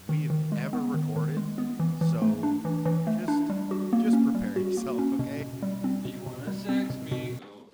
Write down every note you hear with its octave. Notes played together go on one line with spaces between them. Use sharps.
D#3
D#3
G#3
B3
D#3
D#3
G#3
B3
E3
E3
A3
D4
E3
E3
A3
D4
G3
F#4
A#3
C#4
G3
F#4
A#3
C#4
B2
B2
G3
C4
B2
B2
G3
C4
B2
B2